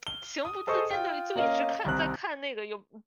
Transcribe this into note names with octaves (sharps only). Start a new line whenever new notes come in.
G7
D#6
G#4 A4 C5 D#5 C#6 D#6
F4 G5
A#3 C#4 A#4 D#5 F5
C2 D#3 C4 F#6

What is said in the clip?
情不自禁的就一直看，在看那个有